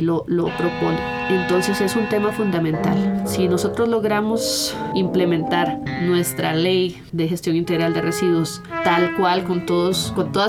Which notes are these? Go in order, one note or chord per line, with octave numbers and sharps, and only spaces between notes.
G#3 B3
A#2 G3 G#3
C#2 G2
C#2
C4 D4 A#4 C5 D#5
A1 D#2 A2 D3 E3 A5
A#1 E2
B3 C4 D4 D#4 G5
C3
G#4
E4
F3
E4
A4
E2
A2
C#3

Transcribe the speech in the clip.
lo, lo propone. Entonces es un tema fundamental. Si nosotros logramos implementar nuestra ley de gestión integral de residuos tal cual con todos con toda